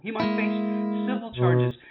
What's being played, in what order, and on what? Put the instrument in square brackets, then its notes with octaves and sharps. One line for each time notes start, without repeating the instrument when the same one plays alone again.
[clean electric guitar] G#3 A#3 E4
[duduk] B2